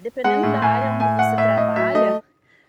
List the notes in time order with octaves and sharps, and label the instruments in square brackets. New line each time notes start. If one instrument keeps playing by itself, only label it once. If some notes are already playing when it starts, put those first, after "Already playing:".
[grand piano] G#3 F#5
A2
A2 G#5
A2
A2 G#5
A2 F#5
A2 E5
A2 D#5
F#3 E5
A3 D#5